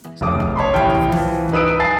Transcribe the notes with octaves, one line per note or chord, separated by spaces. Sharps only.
F1 F2 C#3 D6 D#6
C#5 A5 B5 C6
A1 C3 E4 G5 F6
E3 F3
D#4 B4 D#6 E6 D7
G#5 A5 A6 C7